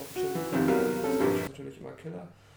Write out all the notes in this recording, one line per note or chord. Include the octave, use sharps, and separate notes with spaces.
F#4
E3
F2 C3 D#3
F#3 G3 B3 A#4 F5
C4 C#4 A4
A#1 G2 G3